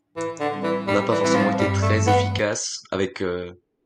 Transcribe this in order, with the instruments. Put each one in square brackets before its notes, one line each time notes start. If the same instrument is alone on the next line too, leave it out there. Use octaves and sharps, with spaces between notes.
[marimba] A2 [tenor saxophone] E3
[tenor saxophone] D3
[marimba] G3 C4
[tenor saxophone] E3
[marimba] A2 [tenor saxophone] G3
[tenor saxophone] E3
[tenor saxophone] E3 [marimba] G3 C4
[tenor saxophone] F3
[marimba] G2 [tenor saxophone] G3
[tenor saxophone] A3
[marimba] E3 A3
[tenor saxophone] B3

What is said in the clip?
On n'a pas forcément été très efficace avec euh,